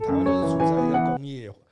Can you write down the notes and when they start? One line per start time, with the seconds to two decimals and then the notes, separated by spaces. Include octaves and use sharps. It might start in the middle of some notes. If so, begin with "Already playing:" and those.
Already playing: A4
0.08 F#2
0.25 F#2 C#5
0.42 E3
0.60 E3 G#5
0.77 B3
0.94 E3 F#5